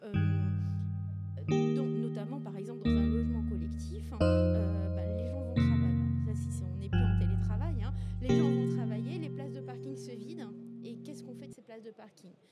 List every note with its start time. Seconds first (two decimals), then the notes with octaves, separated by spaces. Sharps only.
0.14 G2 D#3 G3
1.48 D#3 A#3 G4
2.85 D#2 D#3 A#3
4.20 F2 F3 D#4 C5 D#5
5.56 F2 C3 D#3 A#3
6.93 G1 G2 F3
8.29 C3 F3 A#3 G4